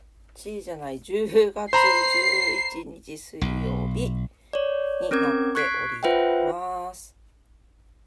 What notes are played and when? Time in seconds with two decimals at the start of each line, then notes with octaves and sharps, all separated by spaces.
1.73 C5 A#5 B5 C7
3.41 B1
4.53 C#5 D5
5.11 C4 C#4 A#4 D6 G#6
5.55 C#6 F#6 G#6 B6 C7 D7
6.03 F4 B4 C5 E5 F#5 G5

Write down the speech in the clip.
8じゃない、10月11日水曜日 になっております。